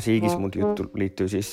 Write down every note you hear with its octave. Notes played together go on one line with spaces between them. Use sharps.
F3
G#3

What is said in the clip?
Sigismund-juttu liittyy siis